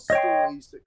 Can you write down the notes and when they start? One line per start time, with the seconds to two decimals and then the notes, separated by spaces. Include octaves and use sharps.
0.10 D#5
0.12 C#5
0.15 G5
0.18 C6